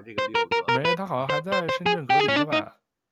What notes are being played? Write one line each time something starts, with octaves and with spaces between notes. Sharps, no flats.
C5
A#4
A#4
A#4
B4
C5
C5
C5
G#4
G4
G#4
C#4
D4
D#4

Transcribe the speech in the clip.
这个里欧哥没，他好像还在深圳隔离呢吧？